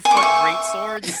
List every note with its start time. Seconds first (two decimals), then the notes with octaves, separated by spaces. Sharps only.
0.05 G#5
0.11 D6
0.17 C#6
0.23 E5